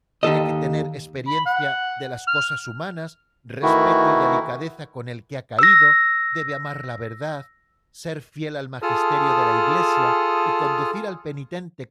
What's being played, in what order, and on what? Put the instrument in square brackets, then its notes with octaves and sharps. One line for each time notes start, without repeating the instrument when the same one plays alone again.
[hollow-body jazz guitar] D#2 C#3 A4 D#5
[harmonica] B5
F#5
F6
[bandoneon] D#3 E3 A3 E4 F#4
[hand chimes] E6 A#6
[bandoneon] F4 G#4 A4 A5 D#6 F6